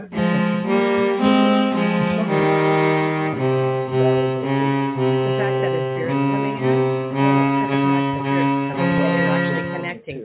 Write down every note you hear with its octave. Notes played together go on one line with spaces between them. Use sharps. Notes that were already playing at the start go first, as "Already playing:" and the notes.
F3 G#3
G3 A#3
G#3 C4
F3 G#3
D#3 G3
C3
C3
C#3
C3
C#3
C3
C#3
C#3
C#3
C#3 F3